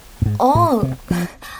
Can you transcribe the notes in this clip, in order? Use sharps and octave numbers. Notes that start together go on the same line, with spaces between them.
A2
G#2
A2
C3
F3